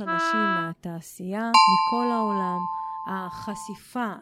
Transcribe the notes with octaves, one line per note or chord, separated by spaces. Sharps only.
E4
A5 C6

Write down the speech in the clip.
אנשים מהתעשייה, מכל העולם, החשיפה